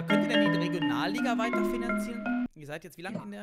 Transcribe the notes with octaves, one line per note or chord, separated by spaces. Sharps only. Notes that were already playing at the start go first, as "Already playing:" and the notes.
Already playing: E3
G#3 D4 D5
D4 D5
E3
D4
B3
F#4
G#3 F4
G#3
B3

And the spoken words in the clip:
Könnt ihr denn die Regionalliga weiterfinanzieren? Ihr seid jetzt wie lange in der.